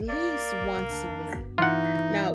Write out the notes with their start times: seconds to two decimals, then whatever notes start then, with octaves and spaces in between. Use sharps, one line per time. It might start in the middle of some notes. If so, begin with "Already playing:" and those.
0.09 A#3 D5
0.89 D4
1.58 E3 D#4 F4 F#5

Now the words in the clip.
least once a week. Now,